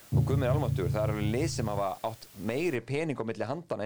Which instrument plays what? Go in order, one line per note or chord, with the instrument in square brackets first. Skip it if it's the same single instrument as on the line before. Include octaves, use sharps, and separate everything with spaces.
[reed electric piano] E2 A2 C#3